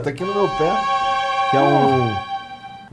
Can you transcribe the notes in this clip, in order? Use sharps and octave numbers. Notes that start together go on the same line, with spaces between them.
C#5 G5